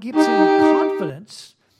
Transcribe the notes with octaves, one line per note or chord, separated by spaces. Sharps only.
D#4 G4
D#4
D#4